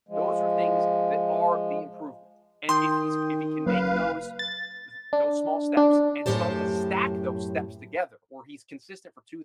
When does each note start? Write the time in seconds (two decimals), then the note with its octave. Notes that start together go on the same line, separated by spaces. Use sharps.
0.09 F3 G#3
2.69 D#3 G5 C6 D#6 G6
3.66 F#1 F#3 A#3 B4 F5
4.39 A6
5.13 D4
5.77 D4
6.26 F#2 A2 D#3 G4 C5 A5